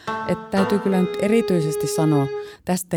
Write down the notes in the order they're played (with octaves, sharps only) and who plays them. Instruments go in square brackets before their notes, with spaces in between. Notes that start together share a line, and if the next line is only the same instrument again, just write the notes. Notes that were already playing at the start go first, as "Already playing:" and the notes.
[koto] A3
A3 B3 A#4
[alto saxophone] G#4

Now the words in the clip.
Että täytyy kyllä nyt erityisesti sanoa, tästä